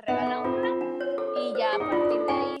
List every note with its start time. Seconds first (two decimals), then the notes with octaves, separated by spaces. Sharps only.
0.08 B3 E5
0.27 A4
0.44 C4 F4
0.63 F4
0.81 D4
1.01 C#5
1.18 A4
1.36 D5
1.55 C5
1.73 G#4
1.80 D#4
1.91 D4 F4
2.11 A4
2.28 C#4 G#5